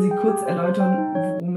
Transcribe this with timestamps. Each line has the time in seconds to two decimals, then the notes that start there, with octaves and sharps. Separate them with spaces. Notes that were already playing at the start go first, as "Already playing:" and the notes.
Already playing: G#4
0.11 G5
0.28 G4
0.46 C5
0.63 C5
0.80 G5
0.98 D#4
1.15 C#5